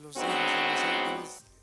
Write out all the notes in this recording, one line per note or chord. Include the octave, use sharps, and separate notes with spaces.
G#2 F#3 B3 C4 D4 F#4